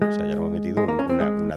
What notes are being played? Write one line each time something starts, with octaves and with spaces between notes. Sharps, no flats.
G#3
G#3
A#3
C#4
C4
G#3